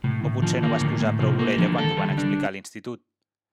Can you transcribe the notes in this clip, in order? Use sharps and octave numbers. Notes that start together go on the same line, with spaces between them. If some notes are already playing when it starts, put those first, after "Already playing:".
A2 C3
A2 D3
D#3 F3
D#3 A#3
A2 D3
A2
C3 F3
A#3
D3 F3
A4
D#3
G3
D3
D4